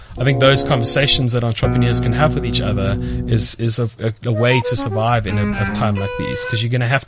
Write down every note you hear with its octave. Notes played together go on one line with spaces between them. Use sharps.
C#3 B3 F4
A#1 B2
D#5
A#5
B4
C#4
G4
F#5
G#3
G3
G#2
B4